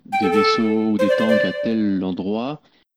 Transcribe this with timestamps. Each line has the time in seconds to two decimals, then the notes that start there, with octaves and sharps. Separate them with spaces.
0.12 G5
0.22 A4
0.32 A4
0.99 C5
1.09 D5
1.18 C5
1.29 D5